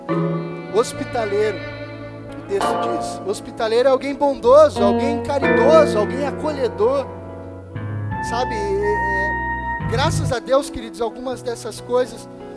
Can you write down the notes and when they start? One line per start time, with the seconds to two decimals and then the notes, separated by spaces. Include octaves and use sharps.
0.09 E3 D4 E4 F4 G#4
2.61 F3 A#3 D5
4.76 A#3
5.42 F3 A#3 E4 B4 A6 D7
7.75 G#2
8.11 B1 A5
8.83 A#5
9.80 G#1 D2 D3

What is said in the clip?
Hospitaleiro, o texto diz. Hospitaleiro é alguém bondoso, alguém caridoso, alguém acolhedor. Sabe, é, é, graças a Deus, queridos, algumas dessas coisas